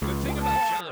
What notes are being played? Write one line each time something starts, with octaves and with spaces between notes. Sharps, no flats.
C#2
A5